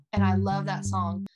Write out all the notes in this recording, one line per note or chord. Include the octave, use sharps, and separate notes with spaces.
G2 G3
D3
G2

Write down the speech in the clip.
And I love that song.